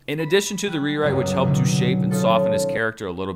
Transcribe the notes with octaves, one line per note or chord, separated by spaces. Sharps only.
B5
G3 F#6
G1 C#2 F#2
B2 D3 D#3 F#3
C#4 D#4 F4 A4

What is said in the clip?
In addition to the rewrite, which helped to shape and soften his character a little